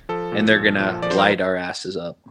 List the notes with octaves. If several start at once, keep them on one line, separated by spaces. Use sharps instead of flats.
F3 A4
A#2
A#2
F3
F3 D5
C5
A#4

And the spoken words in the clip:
and they're gonna light our asses up.